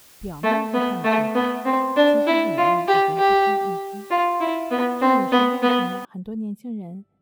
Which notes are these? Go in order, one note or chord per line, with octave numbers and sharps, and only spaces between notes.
A3
B3
A3
B3
C4
D4
E4
F4
G4
G4
F4
E4
B3
C4
B3
B3